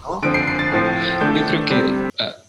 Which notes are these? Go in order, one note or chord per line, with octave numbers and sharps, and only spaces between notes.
D3 F3 C4 D7
C7
C7
A6
A2 F3 C4
D3 A3 D4 G6
C3 G3 C4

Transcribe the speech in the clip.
¿no? Yo creo que